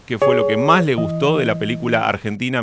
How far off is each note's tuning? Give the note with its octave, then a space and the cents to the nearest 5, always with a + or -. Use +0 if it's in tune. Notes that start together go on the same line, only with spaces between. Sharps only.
G#4 +0 C#5 +25
E3 +0 D#5 +0